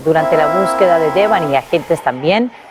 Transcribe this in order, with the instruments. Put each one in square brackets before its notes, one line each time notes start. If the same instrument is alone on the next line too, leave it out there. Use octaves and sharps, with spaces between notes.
[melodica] A#3 C4 E4 E5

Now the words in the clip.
Durante la búsqueda de Devani, agentes también